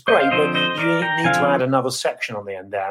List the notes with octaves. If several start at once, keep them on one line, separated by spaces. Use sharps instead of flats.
C5 D#5
F5
D3 F3 C4 C5 D#5
C5 D#5
A#4 D5
G5 A#5
D3 F3 C4 F5 G#5